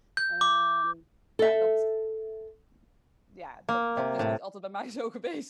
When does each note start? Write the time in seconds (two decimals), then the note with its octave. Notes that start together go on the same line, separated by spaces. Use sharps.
0.17 G6
0.41 D6
1.39 A4 E5
3.69 A#3
3.97 C3
4.19 A2